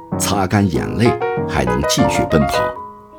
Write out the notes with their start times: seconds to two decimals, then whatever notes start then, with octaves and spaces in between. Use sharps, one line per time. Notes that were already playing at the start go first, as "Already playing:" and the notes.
0.12 F#2 D#3 F#3
0.74 B2 G#3 B3
1.05 F4 G#4
1.21 F#4 A#4
1.37 F#2 D#3 A#3
1.67 G#4 B4
1.83 B4 D#5
1.98 F2 D3 F3 D5 F5
2.14 D5 F5
2.30 D#5
2.42 F5
2.54 B4 D#5